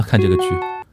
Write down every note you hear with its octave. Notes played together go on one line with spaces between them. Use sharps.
F#4
F#5
A5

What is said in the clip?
看这个剧，